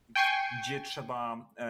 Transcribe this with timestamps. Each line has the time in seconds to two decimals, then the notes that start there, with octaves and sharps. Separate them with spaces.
0.15 G5 G#5 C#6 C7 D#7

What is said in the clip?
gdzie trzeba